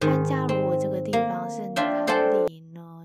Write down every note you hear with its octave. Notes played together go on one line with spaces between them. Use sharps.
G#2 D#3
C4
A#3
D4 F4 E5 G5
A4 C5 D5 F#5 G5 A5